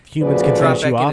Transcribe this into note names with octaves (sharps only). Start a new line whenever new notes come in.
D2 B2 F3 G#4 B4 D5